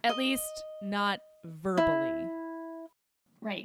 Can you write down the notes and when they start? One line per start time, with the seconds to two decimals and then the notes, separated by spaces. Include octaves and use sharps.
0.09 D#5
1.77 E4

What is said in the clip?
At least not verbally. Right.